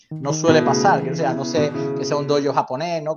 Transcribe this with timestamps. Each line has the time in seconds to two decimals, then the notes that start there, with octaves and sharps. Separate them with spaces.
0.11 D#3
0.30 D#3
0.48 B2 E4
0.66 C#3 A3
0.84 E3
1.02 E3
1.21 E4
1.39 B3
1.57 B2 D#3
1.74 C#3 E4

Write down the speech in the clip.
no suele pasar, que, o sea, no sé que sea un dojo japonés, ¿no?